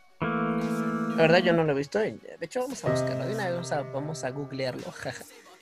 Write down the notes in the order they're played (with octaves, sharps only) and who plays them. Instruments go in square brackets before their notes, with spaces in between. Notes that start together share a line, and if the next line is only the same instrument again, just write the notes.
[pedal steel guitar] E3 A3 A#3
[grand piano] C3 D#5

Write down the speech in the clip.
La verdad yo no lo he visto, de hecho vamos a buscarlo, de una vez vamos a, googlearlo, jaja.